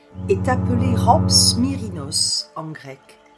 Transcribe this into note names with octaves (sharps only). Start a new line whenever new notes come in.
F#2 A2